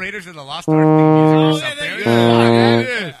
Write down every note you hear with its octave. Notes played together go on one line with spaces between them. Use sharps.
D#3
A#2